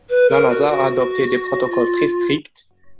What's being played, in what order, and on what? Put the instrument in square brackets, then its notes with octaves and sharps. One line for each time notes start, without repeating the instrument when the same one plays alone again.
[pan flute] B4
A#4
F#4
F#4
F4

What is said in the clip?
la NASA à adopter des protocoles très stricts